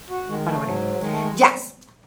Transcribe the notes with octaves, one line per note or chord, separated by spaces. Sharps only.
F#4
D#3 G#3
G#3
A3
G#2 F#3
D#3 G#3
A3
G#3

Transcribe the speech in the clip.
para variar, jazz.